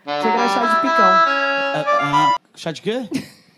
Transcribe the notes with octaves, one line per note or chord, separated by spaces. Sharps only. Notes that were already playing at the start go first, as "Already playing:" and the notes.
D3
F#3
G3
E4
E4
C#4
D5
F5
B5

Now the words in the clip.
Achei que era chá de picão. Ah, ah, chá de quê?